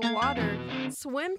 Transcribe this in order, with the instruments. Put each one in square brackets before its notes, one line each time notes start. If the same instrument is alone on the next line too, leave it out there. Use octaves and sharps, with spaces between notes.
[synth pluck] A#3 A#5 G#6 [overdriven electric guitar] F5
[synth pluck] E2 F#6 G#6
[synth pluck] F2 E3 [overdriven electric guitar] B2
[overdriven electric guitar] D3 C4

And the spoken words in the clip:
water, swim